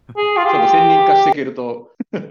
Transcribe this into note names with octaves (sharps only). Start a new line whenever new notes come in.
G#4
F4
G4